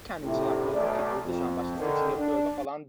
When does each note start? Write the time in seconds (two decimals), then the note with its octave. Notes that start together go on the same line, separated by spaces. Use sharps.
0.23 A#1 A2 C3
0.73 B1 A3 D5
1.25 F2
1.79 D3 D#3 G5
2.19 D4